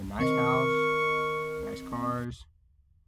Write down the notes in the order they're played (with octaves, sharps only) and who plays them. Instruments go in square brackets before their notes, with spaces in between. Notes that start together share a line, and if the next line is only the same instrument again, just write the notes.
[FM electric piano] D#3 C4 D#5 [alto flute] A#4 [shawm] C#6